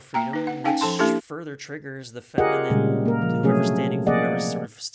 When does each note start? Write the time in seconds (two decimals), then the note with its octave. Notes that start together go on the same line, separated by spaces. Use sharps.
0.14 A#3 G5 A#5
0.33 D#4 B4
0.47 F#5
0.64 C#4 D#4 F5 G5 G#5
0.81 F3 A4 A5 C6
0.99 A#3 D4 E4 G4 A4
2.38 F4 G4 G#4 A#4 D#5 F#5
2.70 A#2 C#3 G3 G#3
3.06 A#3 A#4
3.22 F3
3.43 C3 F#3 A3 C#4 G#4
4.07 F3 A#3 G#4 D5 D#5 F#5